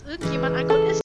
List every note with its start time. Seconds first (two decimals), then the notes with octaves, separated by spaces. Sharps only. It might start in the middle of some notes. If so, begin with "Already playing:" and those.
0.21 C#3 E3 G#3
0.70 A4